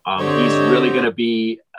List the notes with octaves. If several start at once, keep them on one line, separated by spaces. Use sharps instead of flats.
D3 C4 G4 C5 C#5 D#5